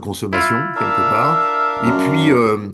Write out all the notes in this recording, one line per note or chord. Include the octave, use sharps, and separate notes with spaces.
E4 F4
D4 A#4 E5 F5
F#2